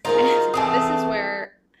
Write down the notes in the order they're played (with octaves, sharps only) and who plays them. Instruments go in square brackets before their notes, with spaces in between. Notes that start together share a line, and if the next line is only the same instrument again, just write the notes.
[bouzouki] D#4 F4 F#4 [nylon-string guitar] G#4 A#4 C5
[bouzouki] E3 A3 C4 [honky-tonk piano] A5 D#6